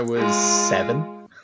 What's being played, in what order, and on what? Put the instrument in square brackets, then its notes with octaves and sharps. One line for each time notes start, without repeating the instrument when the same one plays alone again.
[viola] G#3 F4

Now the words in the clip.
was seven.